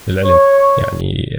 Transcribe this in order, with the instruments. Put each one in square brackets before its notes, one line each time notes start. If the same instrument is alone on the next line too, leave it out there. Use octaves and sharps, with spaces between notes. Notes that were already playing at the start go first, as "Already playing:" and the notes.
[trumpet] C#5